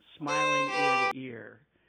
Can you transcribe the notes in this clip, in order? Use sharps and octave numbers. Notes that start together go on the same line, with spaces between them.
C5
G4 B4